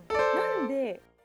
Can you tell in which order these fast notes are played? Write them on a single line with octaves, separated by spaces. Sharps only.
A4 D5 C5